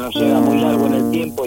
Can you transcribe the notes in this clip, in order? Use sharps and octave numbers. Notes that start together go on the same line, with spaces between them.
A#2 D4